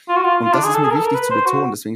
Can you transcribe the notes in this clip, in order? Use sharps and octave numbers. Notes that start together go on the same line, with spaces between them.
F4
F#4
F4
F4
D4
G#4
A4
G#4
A#4
A4
A#4
B4
C5
F#4